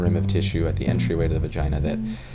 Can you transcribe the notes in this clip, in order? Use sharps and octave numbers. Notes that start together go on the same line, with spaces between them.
G2 G3
F#1
A#2 F3 G#3 B3
F1 B1
C#2
A3